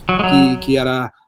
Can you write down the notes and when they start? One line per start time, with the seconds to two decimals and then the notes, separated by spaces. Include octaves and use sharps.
0.09 F#3
0.19 G#3
0.24 F#3